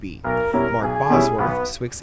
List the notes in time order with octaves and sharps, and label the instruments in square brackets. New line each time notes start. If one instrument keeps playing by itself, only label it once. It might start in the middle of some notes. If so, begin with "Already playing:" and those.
[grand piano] B1 [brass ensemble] A#4
[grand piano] B2 G3 C#4 E4 [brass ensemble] A#4
[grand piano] B1 [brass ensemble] G#4
[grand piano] B2 G3 C#4 E4
[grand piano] B1 [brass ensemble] B3